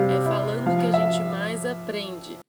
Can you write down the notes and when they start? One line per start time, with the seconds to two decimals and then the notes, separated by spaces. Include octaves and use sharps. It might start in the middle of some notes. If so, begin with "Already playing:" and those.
Already playing: C3 G3 G4 F5
0.26 E4
0.66 F3 F5
0.94 E5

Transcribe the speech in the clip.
É falando que a gente mais aprende.